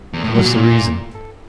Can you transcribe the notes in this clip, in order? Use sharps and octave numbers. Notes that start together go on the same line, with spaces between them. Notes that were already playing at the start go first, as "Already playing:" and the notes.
E2
A2
F#3
A#2
A#2